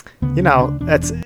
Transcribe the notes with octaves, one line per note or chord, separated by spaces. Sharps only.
D2 C#3 B3
C#4
D4
E1 E2 B2 D4
D4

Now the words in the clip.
you know, that's